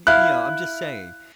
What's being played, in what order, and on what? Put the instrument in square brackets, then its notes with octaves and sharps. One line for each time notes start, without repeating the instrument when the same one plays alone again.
[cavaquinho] E4 F5 [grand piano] F#6